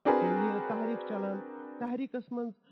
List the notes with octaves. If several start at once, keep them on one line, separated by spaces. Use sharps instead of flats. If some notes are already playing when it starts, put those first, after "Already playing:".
C4 D4 F#4 G#4 A#4 B4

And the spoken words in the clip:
یہِ تحریٖک چلان۔ تحریٖکس منٛز